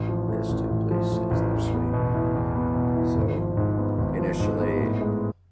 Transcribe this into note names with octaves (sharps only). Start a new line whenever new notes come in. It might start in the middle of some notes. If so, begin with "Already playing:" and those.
Already playing: A1
F3
A2
A1
A1
F3
A2
A1
E2
B3
B2
E4
E2
B3
B2
E4
G#1
F3
G#2
B3
G#1
F3
G#2
B3
A2
G#3